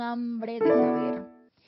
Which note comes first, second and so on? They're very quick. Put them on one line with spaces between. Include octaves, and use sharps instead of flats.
A4 E4 D5 B3 F#4